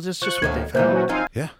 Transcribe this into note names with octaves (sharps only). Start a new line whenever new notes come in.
F3 C#6 F#6
D2 A2 D#3 A#3 G#6
A#2 E3 A#3 D#4 E4 C5 G6
F#3 C#4 F#4
F#2 F3 C4 D#4 F5 G#5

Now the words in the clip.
that's just what they found. Yeah.